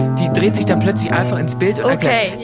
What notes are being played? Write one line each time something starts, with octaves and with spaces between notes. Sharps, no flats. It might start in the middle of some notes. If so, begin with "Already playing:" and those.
Already playing: C3 A3
A2
G#2
G#2
A2
B2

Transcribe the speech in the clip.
Die dreht sich dann plötzlich einfach ins Bild und Okay, erklärt